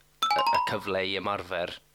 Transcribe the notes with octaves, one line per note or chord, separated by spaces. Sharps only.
E6
G#5
C6
A#5
B5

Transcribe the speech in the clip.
y, y cyfle i ymarfer.